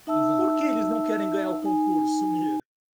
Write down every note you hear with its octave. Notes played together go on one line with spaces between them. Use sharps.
D#4 E5 A5 E6
D#4 G#5